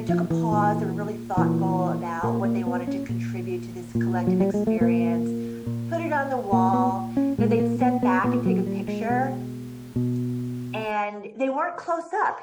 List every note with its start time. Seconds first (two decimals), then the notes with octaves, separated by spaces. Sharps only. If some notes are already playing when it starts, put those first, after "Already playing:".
Already playing: A#2
0.09 F3
0.30 E3
0.52 A#2
1.37 A#2 E3
2.23 A#2 A#3
2.44 A#3
2.67 B3
2.87 C#4
3.09 A#2
3.95 A#2
4.27 F#3
4.40 G3
4.54 G#3
4.67 A3
4.81 A#2 A#3
5.66 A#2
6.52 A#2 A#3
6.73 B3
7.17 C#4
7.38 A#2 G#3
7.60 A#3
7.81 B3
8.03 B3
8.24 A#2 B3
8.46 F#3
8.67 G3
8.88 G#3
9.10 B2
9.96 B2